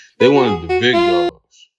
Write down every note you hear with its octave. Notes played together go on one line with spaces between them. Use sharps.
B4
F#4
G#4
F#4
F4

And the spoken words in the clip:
They wanted the big dogs.